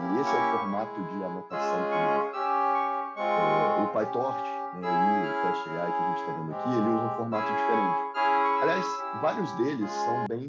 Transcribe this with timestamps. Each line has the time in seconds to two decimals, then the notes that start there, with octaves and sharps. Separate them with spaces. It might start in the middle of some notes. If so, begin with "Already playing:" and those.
Already playing: A#3 C#4 E4 G4
0.26 C#6
0.66 G#3 E4 G#4
1.50 G#3 C#4 F4 G#4 E6
1.92 C#6
2.33 C#4 G4 E6
2.74 C#6
3.16 G#3 C4 F4 C#6
3.99 C#4 G4
4.82 C#4 E4 G#4 E6
5.23 F6
5.65 C#4 E4 G#4
6.48 G#3 C4 G4
7.31 C#4 E4 G#4 E6
7.73 C#6
8.14 C#4 E4 G#4 F6
8.45 C#6
8.56 E6
8.98 C#4 E4 G4
9.80 G#3 C#4 F4 G#4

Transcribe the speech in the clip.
E esse é o formato de anotação que ele usa. É, o PyTorch né, e o FastAI que a gente está vendo aqui, ele usa um formato diferente. Aliás, vários deles são bem